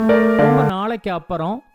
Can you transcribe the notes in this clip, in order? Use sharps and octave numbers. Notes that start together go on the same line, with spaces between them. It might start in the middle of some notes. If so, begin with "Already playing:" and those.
Already playing: A3
A#4 D5
D3 D5 F5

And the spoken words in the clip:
ரொம்ப நாளைக்கு அப்புறம்